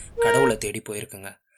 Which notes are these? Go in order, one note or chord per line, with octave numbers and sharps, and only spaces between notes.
A#4